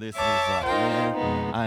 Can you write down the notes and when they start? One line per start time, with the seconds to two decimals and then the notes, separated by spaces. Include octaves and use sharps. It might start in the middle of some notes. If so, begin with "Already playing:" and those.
0.15 C#5 E5 A5 D6
0.64 D#4 F4 A#4 C5 G5
1.13 F2 B2 G#3 B3 D#4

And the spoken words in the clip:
this and he's like, man, I